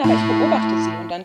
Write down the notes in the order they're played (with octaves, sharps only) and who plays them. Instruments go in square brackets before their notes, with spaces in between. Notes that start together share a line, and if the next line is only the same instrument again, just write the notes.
[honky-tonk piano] A2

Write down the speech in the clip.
aber ich beobachte sie und dann